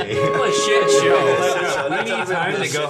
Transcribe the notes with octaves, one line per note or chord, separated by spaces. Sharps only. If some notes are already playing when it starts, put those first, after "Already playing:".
G#4 C#5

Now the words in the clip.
a shit show. Like, we need time to go shit show.